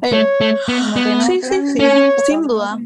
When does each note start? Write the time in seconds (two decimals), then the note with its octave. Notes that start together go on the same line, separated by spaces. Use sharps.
0.09 B4
0.12 A3 C#5
0.41 A3
0.69 B3
0.96 B3
1.79 C#4 C#5